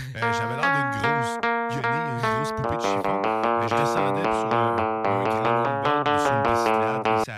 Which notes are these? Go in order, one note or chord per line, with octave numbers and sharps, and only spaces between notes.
A#3
C#4
A#3
A#3
A#3
A3
A#2
G2
G2
A2
A#2
A#2
G2
A2
A#2
A2
G2
A2
A#2
C#3
D3
D3
C#3
A#2
A2
A2